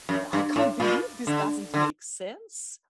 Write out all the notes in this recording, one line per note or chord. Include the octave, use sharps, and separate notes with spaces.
F#2
G2
A2
A#2
D3
D3